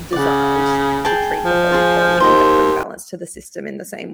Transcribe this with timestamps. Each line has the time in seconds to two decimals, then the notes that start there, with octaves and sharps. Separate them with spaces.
0.13 C#3 D5 F#5
1.05 G#4 G5 A5
1.43 F3
1.72 F4 G#4
2.20 D#2 C5 D#5